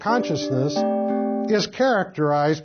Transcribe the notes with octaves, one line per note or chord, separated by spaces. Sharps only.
D4 G4 D5
D4 G4 D5
A3 C4 G4 D5 G5
A3 C4 G4 D5 G5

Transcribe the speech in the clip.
consciousness is characterized